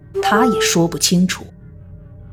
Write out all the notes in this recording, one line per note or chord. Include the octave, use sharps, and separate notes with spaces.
G4
G5
A4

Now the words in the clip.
他也说不清楚。